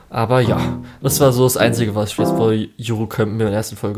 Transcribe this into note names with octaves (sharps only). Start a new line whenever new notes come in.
E2 B2 F#3
F1 D#2 D#3 G3
F#2 D3 F3 A#3 D4
E3 G3 C4 F4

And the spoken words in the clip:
Aber ja, das war so das Einzige, was ich jetzt vor Eurocamp mir in der ersten Folge